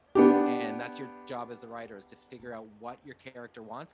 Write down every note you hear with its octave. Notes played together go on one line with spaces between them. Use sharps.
B3 D4 G4